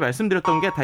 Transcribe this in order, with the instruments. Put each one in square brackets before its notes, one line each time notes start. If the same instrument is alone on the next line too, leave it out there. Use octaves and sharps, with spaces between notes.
[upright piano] A#5 C#6